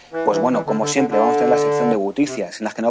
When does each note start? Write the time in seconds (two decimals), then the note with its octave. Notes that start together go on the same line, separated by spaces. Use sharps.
0.12 E3
0.33 E3
0.51 E3
0.66 D3
0.81 D3
0.95 D3
1.10 D3
2.28 C3